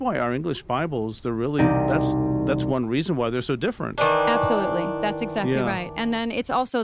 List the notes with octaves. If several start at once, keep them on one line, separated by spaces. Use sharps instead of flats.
E1 C2 D#4 D5 G5
D#3 E3 D4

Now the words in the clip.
why our English Bibles, they're really, that's, that's one reason why they're so different. Absolutely. That's exactly Yeah. right. And then it's also